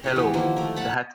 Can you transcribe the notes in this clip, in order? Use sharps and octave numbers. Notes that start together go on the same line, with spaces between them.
G4 B4 C#5
E3 B3
D#3 F3 A#3 E4
A3 A#4
F#5 A5 B5